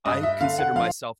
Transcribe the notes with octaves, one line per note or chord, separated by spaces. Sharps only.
G2 D#5
E5
D3 F5
F#5
F3 F5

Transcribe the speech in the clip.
I consider myself